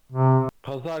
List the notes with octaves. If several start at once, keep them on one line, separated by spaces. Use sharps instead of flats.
C3